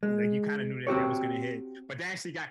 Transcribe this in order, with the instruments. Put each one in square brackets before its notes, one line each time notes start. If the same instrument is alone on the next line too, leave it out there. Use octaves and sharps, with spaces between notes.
[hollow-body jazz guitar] G#3
C4 F#4 G4 C#5